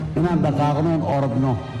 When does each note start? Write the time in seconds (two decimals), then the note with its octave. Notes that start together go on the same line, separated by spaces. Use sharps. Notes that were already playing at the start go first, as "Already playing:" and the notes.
0.24 F#3
0.30 B3
0.36 A3
0.41 A2
0.47 C#4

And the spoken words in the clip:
inaan dhaqaaqnoon orodno